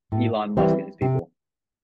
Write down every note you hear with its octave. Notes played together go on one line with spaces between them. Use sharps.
A2
E3 G3 C4 E4
C3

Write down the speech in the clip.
Elon Musk and his people.